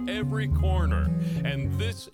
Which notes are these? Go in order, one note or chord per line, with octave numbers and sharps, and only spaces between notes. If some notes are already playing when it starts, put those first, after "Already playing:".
Already playing: B3
C#3
D#2
F#3
E3
C#3
F#2